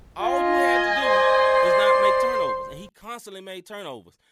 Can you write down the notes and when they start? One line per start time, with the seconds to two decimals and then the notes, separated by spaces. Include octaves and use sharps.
0.21 F4 D#5 G#5
1.01 C5 D5 C6